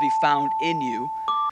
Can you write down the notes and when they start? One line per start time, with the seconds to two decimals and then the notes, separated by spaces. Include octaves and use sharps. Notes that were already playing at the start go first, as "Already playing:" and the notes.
Already playing: A5
1.28 D6